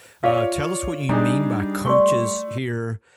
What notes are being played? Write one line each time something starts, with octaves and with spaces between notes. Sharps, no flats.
F4 C#5 D5 F5
G3 D4 D#4 G#4 A#5
A3 D5 C6 C#6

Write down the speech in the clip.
uh, tell us what you mean by coaches here